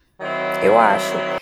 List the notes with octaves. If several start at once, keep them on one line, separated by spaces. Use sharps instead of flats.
D#3 F#3 C4 E4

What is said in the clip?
Eu acho.